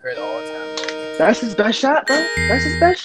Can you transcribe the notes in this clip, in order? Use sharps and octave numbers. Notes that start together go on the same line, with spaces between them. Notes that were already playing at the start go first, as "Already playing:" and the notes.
D#4 A#4
G#4 A#4 G6 A#6
E2 C7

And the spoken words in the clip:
Curry's all time moments. That's his best shot, bro. That's his best